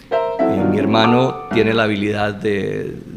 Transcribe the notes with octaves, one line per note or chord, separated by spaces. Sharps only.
A#4 C5 E5 A#5
F#3 C4 E4 F#4 A4 E5
B2 D#3 F#3 D4 D#4 F4
F#3 C4 C#4 E4
A4 F#5 A5 D6 D#6
C2